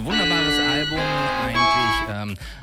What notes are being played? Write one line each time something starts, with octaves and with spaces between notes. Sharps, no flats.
D3 F#6 B6
C4 G#4 C5
E4 G#5 C#6